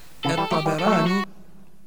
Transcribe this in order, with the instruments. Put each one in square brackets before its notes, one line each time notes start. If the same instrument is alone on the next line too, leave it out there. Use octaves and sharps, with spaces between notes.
[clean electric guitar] C#3 E3 [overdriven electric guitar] A4
[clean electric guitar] E3 G3 [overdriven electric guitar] A4
[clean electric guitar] F#3 A3 [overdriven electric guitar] G4
[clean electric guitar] E3 G3
[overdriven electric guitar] A4
[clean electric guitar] F#3 A3
[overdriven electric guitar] A4
F#4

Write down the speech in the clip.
Et-Taberani